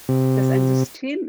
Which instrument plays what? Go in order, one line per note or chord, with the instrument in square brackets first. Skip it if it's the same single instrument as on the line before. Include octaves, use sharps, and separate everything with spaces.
[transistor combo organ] C3